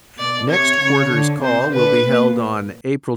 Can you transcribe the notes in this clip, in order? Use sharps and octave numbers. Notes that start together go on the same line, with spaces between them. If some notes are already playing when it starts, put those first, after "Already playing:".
B2 D5
C3 C#5
C#3
D3
C3 C5
D3 B4
A#2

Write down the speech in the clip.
Next quarter's call will be held on April